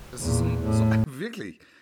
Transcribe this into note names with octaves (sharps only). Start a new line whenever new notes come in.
E2 A#2
A2